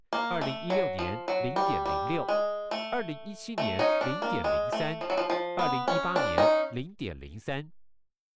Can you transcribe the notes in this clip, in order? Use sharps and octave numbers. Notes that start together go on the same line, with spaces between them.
A#3
A3
F#3
F3
F#3
G3
G3
G#3
A3
A3
C#4 D#4
D4
A#3
G#3
A3
F3
F#3
F3
F3
B3
C#4
D4
C#4 D#4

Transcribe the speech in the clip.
二零一六年零点零六，二零一七年零点零三，二零一八年零点零三。